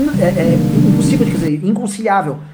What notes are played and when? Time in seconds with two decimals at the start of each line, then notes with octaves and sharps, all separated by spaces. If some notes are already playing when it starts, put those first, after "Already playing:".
0.13 C#3 E3 G3
0.43 C3 D#3 F#3 A#3 D4
0.73 C3 D#3 F#3 A#3 D4
1.04 F3 G#3 C#4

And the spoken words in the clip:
é, é, impossível de dizer, inconciliável.